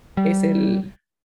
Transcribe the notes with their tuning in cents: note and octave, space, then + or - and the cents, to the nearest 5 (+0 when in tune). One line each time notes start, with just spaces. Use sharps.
G3 -20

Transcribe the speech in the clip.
es el,